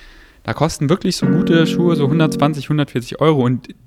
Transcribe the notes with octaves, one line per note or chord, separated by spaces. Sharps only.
D2 F#3 A#3 C#4